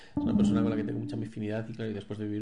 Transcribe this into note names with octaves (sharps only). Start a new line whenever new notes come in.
D4
A#3
G#3
D4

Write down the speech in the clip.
es una persona con la que tengo mucha afinidad y claro, y después de vivir